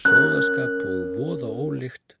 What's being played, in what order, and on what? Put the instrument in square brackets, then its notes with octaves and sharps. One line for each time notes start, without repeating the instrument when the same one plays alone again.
[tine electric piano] C#4 A#4 [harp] F#6